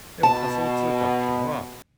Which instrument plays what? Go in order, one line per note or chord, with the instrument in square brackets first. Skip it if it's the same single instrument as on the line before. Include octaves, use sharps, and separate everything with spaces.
[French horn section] B2 [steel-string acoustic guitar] A5